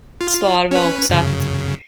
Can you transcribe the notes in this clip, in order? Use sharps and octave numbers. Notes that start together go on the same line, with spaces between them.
F4
C#4 B4
F#2 C#3